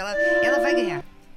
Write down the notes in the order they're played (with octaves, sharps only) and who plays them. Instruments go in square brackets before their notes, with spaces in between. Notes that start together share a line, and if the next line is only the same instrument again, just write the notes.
[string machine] E4 F4 [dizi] D5